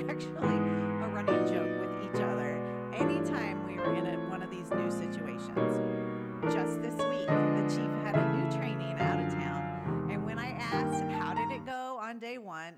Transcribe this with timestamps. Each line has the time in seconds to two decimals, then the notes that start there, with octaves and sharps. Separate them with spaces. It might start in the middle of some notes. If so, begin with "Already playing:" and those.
Already playing: D#3 F#3 B3
0.42 G#2 E3 G#3 B3
1.28 A#2 F#3 B3 D#4 D5
2.13 B2 G#3 B3
2.99 G2 E3 A3 D4 F4 C#5
3.78 C5
3.84 E3 A3 C4 F4 C#5
4.71 A#2 F3 G#3 C4 F4 D5
5.56 B2 G3 A#3 D#4 C#5
6.42 E3 A3 D4 A#4
6.99 C#5
7.28 D3 F3 G#3 B3 D4 D#5
8.14 C#3 E3 A3 E5
9.00 F#2 D3 F3 F5
9.85 E2 C3 D#3 G#3
10.71 G2 D#3 G3 A#3 G5
10.93 G5
11.14 A5
11.36 A#5